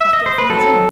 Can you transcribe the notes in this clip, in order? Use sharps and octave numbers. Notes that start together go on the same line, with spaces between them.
E5
D#5
C5
B4
F#3 C4 D#4 A4